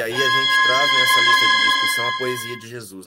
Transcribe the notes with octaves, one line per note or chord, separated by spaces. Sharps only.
C6 G#6